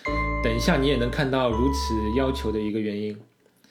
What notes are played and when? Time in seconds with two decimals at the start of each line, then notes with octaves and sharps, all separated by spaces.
0.05 A1 D4 A4 D5 C6 C7
1.51 C#2 A4 B5